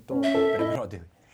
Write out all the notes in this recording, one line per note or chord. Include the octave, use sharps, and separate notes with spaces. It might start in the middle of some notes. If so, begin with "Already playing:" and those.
C#4
E5
A4
E4 D#5